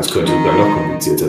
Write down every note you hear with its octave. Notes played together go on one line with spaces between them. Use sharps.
D#3 D#4